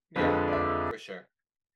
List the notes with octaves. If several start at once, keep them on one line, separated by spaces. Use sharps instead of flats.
F2 D3 F3 G#3 B4
D5
E5